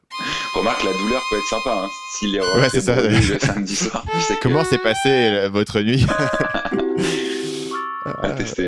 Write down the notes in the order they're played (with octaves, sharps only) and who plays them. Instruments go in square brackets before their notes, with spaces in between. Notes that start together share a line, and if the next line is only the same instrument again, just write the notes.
[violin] C6 D#6
C6 F#6
[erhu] A4
F#4
G5
[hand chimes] C#5 D#5 C6 D#6 F#6 G#6
D6 G#6
C4 E4 F#4 G4
C#6 D6 E6 F6 A6